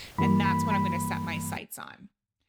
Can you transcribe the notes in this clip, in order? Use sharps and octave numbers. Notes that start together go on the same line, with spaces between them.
G2 E3 G3 A#3 B5
B5
B5